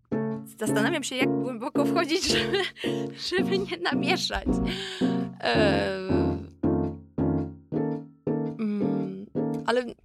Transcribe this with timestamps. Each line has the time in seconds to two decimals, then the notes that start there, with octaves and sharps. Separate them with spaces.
0.11 C#3 A3 C#4 A4
0.67 C#3 A3 C#4 A4
1.21 C#3 A3 C#4 F4 A#4
1.75 C#3 A3 C#4 F4 A#4
2.29 C#3 A3 C#4 F4 A#4
2.84 C#3 A3 C#4 F4 A#4
3.38 C3 F#3 A#3
3.91 C3 F#3 A#3
4.46 C3 F#3 A#3
5.01 C3 F#3 A#3
5.55 F2 D#3 A3 C#4 F4
6.09 F2 D#3 A3 C#4 F4
6.63 F2 D#3 A3 C#4 F4
7.18 F2 D#3 A3 C#4 F4
7.72 D#3 A#3 C#4 A4
8.27 D#3 A#3 C#4 A4
8.81 D#3 A#3 C#4 A4
9.35 D#3 A#3 C#4 A4